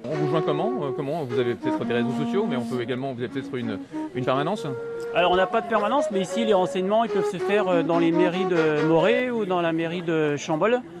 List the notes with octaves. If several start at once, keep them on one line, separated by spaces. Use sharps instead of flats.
F#4
G#4
F#4
D#4
A#3
C#4
C#4
D#4
F#4
F#4
A#4
A#4
C#5
D#5
C#5
C#5
G#4
F#4
G#4
F#4
C#4
C#4
D#4
F#4
A#4
A#4
C#5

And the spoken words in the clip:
On vous joint comment Euh, Comment Vous avez peut-être des réseaux sociaux, mais on peut également, vous avez peut-être une, une permanence Alors on n'a pas de permanence, mais ici les renseignements ils peuvent se faire euh, dans les mairies de Moret ou dans la mairie de Chambol